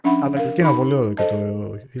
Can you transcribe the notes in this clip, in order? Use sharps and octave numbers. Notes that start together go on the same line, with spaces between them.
F3 C#4 D4 E5 F#5 B5
A#4 F5
D#4 B5
A4 C5 D#5 A5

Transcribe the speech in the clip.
Αλλά και εκείνο πολύ ωραίο και το